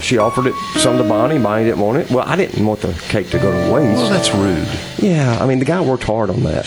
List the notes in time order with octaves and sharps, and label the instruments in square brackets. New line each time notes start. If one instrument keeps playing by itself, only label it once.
[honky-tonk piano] C#6
D#4
[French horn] A2 [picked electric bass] C3 [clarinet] D5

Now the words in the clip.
She offered it some to Bonnie. Bonnie didn't want it. Well, I didn't want the cake to go to waste. Well, that's rude. yeah, I mean, the guy worked hard on that.